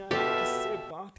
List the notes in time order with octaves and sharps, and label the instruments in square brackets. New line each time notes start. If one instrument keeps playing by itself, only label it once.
[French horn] B2 [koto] F4 G4 [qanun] A4 [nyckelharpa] E5